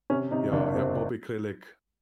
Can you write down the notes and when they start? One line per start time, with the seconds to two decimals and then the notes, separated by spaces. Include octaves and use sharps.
0.10 C3 C#4
0.31 C3 D#4
0.52 F#1 D4
0.74 C3 C4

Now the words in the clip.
Ja, ja Bobby Krillik,